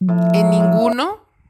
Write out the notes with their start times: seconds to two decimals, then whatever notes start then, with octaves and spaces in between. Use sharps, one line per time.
0.01 F#3
0.08 A2 F3
0.34 F#3
0.60 A2